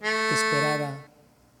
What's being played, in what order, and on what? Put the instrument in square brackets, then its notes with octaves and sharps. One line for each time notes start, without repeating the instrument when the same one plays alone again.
[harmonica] A3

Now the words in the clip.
que esperara